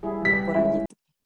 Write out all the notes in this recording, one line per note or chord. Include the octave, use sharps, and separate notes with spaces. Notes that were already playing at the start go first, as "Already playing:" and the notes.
G3 E4 G#4
G3 B4 B6
G#3 C#4 E4